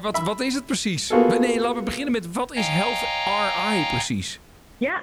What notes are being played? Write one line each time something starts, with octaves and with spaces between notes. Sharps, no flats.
E5 B5
A#3 B3 F4 F#4 G#4 A4
C#5 D#5 F5 G5 G#5 A#5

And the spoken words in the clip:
wat, wat is het precies? Nee, laten we beginnen met wat is Health RI precies? ja,